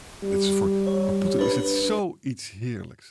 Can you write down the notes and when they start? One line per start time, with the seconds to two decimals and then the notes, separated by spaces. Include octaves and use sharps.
0.23 G3
0.87 C#5
1.39 D4 B4